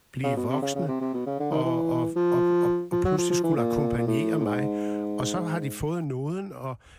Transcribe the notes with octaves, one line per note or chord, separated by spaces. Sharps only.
C#3
B2
C3
C#3
C#3
C3
C3
B2
C#3
D3
D#3
E3
F3
F3
F#3
F3
F3
E3
A#2
A#2
A2
A2
G#2